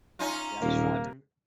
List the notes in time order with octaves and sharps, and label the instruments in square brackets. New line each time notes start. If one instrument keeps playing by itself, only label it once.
[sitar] C#4 D#4 F4
[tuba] D#1 [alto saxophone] A#3